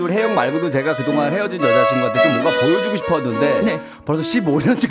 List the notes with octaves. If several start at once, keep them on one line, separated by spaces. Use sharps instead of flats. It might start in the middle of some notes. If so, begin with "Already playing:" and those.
Already playing: F#3 B3
A#4 C#5
B4 D#5
E3 A#3 C#4
C#5 E5
F#3 A#3 C#4 C#5 E5
B4 D#5
A#4 C#5
D#3 A#3 C#4 A#4 C#5
E4
D#3 A#3 C#4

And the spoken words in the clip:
우리 혜영 말고도 제가 그동안 헤어진 여자친구한테 좀 뭔가 보여주고 싶었는데 네. 벌써 15년째